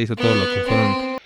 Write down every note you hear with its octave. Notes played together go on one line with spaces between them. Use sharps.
B3
C4